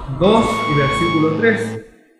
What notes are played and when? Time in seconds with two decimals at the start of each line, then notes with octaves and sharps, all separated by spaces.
0.24 A2 B4 C#6